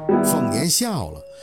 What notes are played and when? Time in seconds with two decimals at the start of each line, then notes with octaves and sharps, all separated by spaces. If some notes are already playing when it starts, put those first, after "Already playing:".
Already playing: D#3
0.09 G3 B3 E4